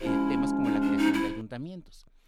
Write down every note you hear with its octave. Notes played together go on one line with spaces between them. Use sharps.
C3 F3 G#3 C#4 E4
D#4
D4
D#4
E4